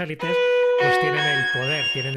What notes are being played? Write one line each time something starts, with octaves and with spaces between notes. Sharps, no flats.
B4
F#4
G#6
F7